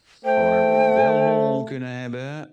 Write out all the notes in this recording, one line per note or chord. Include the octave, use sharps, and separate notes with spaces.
A3 C5 G5